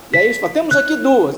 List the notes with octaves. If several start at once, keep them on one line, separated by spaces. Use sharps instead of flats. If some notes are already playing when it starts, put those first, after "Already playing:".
B6
F#6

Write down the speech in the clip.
E aí eles falam, temos aqui duas.